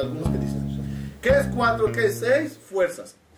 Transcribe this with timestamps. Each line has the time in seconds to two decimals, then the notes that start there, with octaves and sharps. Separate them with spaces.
0.03 B2
0.25 C#2
1.29 C2
1.61 A#2
1.86 A#2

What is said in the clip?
algunos que dicen. ¿Qué es cuatro? ¿Qué es seis? Fuerzas.